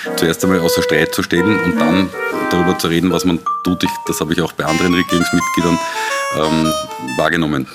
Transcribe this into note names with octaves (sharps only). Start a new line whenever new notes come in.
D#3 F3 G3 B3 C#4
B4
B3 E4 A#4
C#4 D#4 B4 C#5 D5
B3 G4 A4 A#4
G#3 C4 D#4 F4 G4
A#4
D6
D5
A#5
G#4
C4
C#6
D5
F5
C6
E4
A4
C#5
D#4
D#5
A4
A5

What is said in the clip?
zuerst einmal außer Streit zu stellen und mhm. dann darüber zu reden, was man tut. Ich, das habe ich auch bei anderen Regierungsmitgliedern ähm, wahrgenommen.